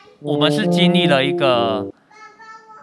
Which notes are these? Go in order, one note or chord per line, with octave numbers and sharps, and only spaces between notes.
D3
F3
F4
G2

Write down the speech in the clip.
我们是经历了一个，